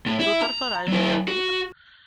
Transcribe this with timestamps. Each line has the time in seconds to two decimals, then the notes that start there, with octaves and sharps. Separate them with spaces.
0.06 A2
0.20 E4
0.42 A#5
0.88 F#3 E4
1.28 F#4